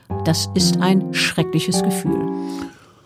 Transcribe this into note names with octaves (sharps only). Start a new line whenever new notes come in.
G2 G#5
D#3 F3 C4 C#4 F4 A#4
F#4
F#3 G4 D5 G5 G#5
F#3 C#4 E4 G4